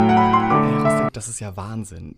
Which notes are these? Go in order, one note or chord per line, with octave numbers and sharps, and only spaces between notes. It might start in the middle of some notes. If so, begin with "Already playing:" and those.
Already playing: A2 F#3 A3 G5
F#5
B5
C6
D3 A3 D6
E5